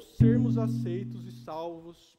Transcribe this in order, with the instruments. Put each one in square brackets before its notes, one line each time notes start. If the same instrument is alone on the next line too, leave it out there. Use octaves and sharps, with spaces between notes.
[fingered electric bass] B2 A#3 C#4